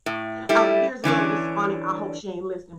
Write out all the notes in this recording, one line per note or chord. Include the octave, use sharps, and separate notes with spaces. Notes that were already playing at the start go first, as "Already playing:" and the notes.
A2
G3 A3 E4
D3 E3 C#4 D4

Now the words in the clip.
Uh, years ago, this is funny. I hope she ain't listening.